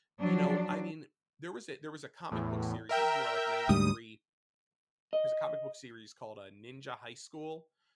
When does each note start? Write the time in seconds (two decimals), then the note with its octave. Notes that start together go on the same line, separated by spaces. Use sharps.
0.21 F3 F#3 D4
2.32 E2 A2
2.89 A#4 E5 G5
3.69 D2 G#2 G3 D#6
5.13 D#5